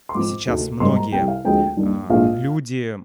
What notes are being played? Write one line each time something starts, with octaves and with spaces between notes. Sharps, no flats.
C6
G#2 F3 C4 D6
D2 C3 D#3
G#1 G#2 G3 A#3 C6
A#5
C2 C3 G3 G5
F5
D2 D3 F3 G#3 C4 G5
D#2 D#3 G3 D4
A#1 G#2 D#3 G#3 D4 F5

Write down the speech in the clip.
сейчас многие э, люди,